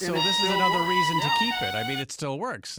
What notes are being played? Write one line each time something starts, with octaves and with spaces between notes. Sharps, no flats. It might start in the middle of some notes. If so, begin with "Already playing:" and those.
A#5
B5
B5
A#5
F#5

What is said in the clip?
And so this is another works. reason yeah. to keep it. I mean, it still works.